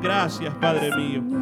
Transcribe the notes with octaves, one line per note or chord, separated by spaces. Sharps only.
C#3 G3 A#3 D#5
G3 A#3 C#4 G5
G#5
F5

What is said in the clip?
Gracias, Padre mío.